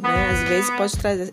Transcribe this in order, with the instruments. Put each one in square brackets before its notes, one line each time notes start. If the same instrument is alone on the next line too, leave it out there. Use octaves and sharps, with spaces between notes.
[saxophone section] B3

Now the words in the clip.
né? Às vezes pode trazer